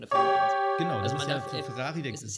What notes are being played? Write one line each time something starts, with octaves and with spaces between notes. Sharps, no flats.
G4 C#5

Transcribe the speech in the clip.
der Formel 1. Genau, das Also ist man ja darf- für äh, Ferrari der, ist